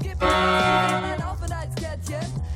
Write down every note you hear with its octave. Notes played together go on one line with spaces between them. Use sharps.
F#3 D#4 F5 A5 E6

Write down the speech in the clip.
Gib mir das Visa und ein Aufenthaltskärtchen.